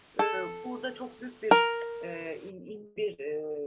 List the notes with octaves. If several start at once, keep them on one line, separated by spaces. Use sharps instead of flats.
A4
A#4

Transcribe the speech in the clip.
E, burada çok büyük bir e, in, in e,